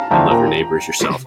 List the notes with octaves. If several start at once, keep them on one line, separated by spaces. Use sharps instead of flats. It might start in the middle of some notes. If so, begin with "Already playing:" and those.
Already playing: F5 A5 A#5
D3 F3 A3 G5 A#5
A#2 G5 A#5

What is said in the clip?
and love your neighbor as yourself.